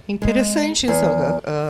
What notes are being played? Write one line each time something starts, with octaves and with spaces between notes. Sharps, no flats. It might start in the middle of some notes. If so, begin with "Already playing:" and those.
G#3
E2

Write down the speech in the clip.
Interessante isso.